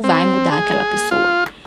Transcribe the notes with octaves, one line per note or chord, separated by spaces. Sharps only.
C4
G#4
F4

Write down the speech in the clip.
vai mudar aquela pessoa.